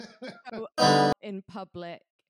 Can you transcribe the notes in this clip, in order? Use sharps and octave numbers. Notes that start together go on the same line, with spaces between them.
D3 G3 B3 D#4